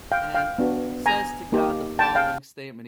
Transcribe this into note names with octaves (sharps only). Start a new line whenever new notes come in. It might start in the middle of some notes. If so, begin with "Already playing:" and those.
F5 G5
F5 G5
B3 D4 F#4
G#5 A#5
A#3 D#4 G4
G5 A5
F5 G5